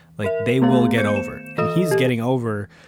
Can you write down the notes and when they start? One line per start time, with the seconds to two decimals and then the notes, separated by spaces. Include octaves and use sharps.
0.24 A#4 E5
0.62 A3 B3 G#4 F5
0.98 C5 G6 C#7
1.16 E7
1.58 E3 A4 D#5 D#6
1.91 G4